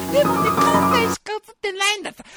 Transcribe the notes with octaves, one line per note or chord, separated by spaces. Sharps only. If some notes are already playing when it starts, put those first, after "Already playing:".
Already playing: F#2
E3
F#2 D#6
D6
F#2 D#6
F#2 D6
A#5
F#2 B5
D6
D#6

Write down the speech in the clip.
でもね関西しか映ってないんだって。